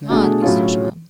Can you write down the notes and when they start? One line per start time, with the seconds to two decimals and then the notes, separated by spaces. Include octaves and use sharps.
0.09 B2 A3 D4 G#4
0.42 A2 F#3 C#4 F4